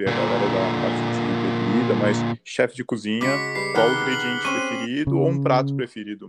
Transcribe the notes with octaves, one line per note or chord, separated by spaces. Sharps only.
A#2 D3
C#3 G#3 F#4 D6 B6 C#7
G3 B4 C7
D#3 G4 A#4 B4 F#5 F6 F#6 G7
F#7
C4 C#4 C#6 D#7
C#3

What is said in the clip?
uhum. e a galera da parte de bebida, mas chefe de cozinha, qual o ingrediente preferido ou um prato preferido,